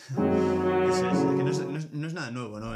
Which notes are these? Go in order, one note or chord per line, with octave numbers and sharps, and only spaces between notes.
F#2 D#3 F#3 G#3 C4
F#3
C#3 F#3 A3 C#4 E4